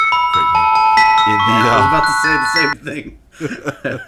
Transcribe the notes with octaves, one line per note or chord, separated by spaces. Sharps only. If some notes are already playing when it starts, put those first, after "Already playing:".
Already playing: E6 C#7
B5
E6
A5
A5
A5 B6
E6
C#6
F#6
A5
F#6
A5 A6
F#6
B6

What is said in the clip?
great name in the Yeah, I was uh, about to say the same thing.